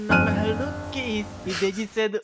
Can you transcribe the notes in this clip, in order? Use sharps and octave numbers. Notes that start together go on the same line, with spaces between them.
G1 F2 G#5 F6 F#6 D#7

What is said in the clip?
na Kiss. E desde cedo